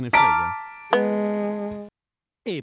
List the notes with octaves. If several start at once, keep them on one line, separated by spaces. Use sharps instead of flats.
A5 A#5 D6 F6 B6 D7
G#3 B3